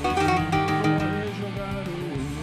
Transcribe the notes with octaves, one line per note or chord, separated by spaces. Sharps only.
B3 F#4
D#3 G4
F#4
D#3
D#3 G4
D#3
D#3
D#3